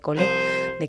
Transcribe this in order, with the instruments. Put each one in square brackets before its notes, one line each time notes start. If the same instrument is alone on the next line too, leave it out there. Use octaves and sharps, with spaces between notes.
[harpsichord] C2 F3 D#6 [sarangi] C5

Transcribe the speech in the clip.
cole, de